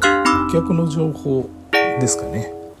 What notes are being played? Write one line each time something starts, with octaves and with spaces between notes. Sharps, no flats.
D4 G4 F5 C6 F6 F#6
C4 D#4 B5 D6 E6
E4 G#4 D5 F#5 D7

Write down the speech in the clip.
顧客の情報ですかね。